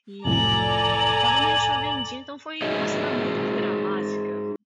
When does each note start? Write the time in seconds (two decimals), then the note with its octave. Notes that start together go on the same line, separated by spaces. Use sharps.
0.25 C2 F2 A2 A4 D5 G#5 A#5 F#7
2.62 D#4 F#4 G#4 C#5 D#5 E5